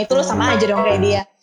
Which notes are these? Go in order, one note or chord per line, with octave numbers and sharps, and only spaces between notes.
F#3
G1 G2
C#5 B5 C6 F6 G#6
B4 E5 A#5 C#6
G1 F#4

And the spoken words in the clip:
ya itu lo sama aja dong kayak dia.